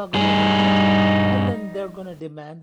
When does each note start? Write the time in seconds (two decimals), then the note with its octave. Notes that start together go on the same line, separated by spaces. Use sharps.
0.15 G2 G3 D#4 G#4